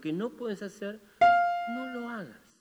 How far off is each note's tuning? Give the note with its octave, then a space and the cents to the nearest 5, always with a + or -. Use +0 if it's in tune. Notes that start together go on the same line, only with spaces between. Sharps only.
F5 +0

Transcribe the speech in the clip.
que no podés hacer, no lo hagas.